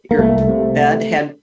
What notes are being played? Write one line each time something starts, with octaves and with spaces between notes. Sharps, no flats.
A#3
C2 A3
C3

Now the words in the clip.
your bed, head,